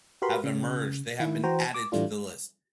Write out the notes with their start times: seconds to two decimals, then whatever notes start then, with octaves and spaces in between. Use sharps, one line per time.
0.22 F#4 G4 A#4 B4 B5 C6
0.44 C#3
1.20 D#3 E4
1.43 E3 F#4 C5 G5 A#5
1.74 D6
1.92 A2 E3 G3 A3 D4 F4